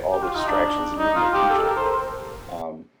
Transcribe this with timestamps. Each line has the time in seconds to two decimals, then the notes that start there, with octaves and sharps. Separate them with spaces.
0.11 G4
0.23 F4
0.35 D#4
0.48 D4
0.98 D#4
1.16 F4
1.33 G4
1.50 A4
1.64 A#4
1.76 C5